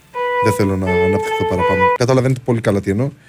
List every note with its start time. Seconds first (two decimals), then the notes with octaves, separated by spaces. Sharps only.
0.15 B4
0.86 A4
1.23 A4
1.59 B4